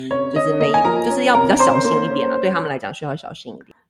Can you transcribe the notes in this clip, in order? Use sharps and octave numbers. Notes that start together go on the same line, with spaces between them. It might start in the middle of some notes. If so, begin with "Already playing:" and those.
Already playing: C3
C#4 C#5
C#4 D#5
A#3 D#5
G#5
F3 A#4 A#5
C#4
C3 A#4 A#5
C#4 C5 C6
A#3
C#4
C#4